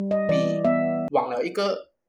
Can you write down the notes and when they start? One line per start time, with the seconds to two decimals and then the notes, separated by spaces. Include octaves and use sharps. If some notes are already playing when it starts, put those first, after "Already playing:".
Already playing: G3
0.11 D#5
0.29 E3 D5
0.65 B3 E5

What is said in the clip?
你往了一个。